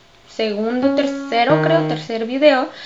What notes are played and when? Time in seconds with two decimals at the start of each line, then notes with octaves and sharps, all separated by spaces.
0.83 C#4
1.49 D#3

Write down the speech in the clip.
segundo, tercero, creo, tercer video